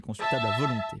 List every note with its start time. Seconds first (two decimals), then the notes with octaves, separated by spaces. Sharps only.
0.20 E5 A5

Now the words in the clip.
consultable à volonté.